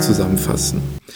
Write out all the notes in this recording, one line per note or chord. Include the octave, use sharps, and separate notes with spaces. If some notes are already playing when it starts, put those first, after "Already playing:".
Already playing: D#3 F#3
C#2
C#2
C#2
C#3